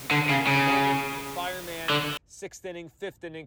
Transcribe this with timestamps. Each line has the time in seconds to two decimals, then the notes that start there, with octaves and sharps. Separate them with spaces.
0.11 D3
0.29 C#3
0.47 C#3
1.90 D3